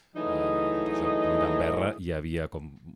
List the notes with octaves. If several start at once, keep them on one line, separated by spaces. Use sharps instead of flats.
E3 F#3 A3 D#4 G#4 D#5